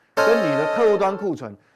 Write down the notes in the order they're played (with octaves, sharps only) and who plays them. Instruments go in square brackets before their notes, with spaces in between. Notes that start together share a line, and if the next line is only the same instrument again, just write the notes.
[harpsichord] C#4 C5 G#5 [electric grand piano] A4 A5 F6 [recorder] D#5